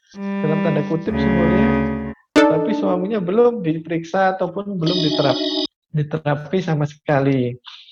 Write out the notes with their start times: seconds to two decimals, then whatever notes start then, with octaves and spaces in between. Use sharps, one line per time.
0.16 G3
1.08 D2 C#3
2.36 D4 D#4 A4
4.87 D4 D#4 F#4 D#5 E5 G#5